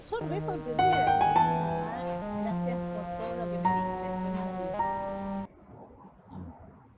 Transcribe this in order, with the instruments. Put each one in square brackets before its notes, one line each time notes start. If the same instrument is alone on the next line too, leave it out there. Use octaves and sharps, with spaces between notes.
[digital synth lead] D#3
[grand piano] F#5
F#5
G5
G#5
[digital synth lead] E3 [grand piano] A5
[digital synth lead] F3
G#3
F3
[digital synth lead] F#3 [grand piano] A#5
[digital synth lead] G#3
[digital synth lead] G3 [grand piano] A#5